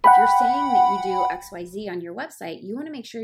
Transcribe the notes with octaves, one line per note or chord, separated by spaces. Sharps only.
F#5 G5 B5